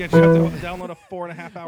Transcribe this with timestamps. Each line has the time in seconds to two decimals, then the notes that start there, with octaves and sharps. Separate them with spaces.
0.13 E3 B4